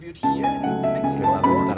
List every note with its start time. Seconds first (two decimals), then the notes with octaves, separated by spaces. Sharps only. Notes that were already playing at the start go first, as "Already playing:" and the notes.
0.23 C#2 A5
0.44 G#5
0.63 C#3 F#3 A3 F#5
0.83 E5
1.03 C#2 G#5
1.24 A5
1.44 C#3 F#3 A3 B5